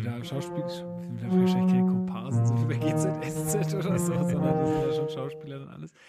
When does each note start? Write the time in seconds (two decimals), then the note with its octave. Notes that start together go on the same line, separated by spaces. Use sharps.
0.23 F3
1.26 F#3
2.30 A#2
2.81 D#3
3.34 D#3
3.86 F3
4.37 D#3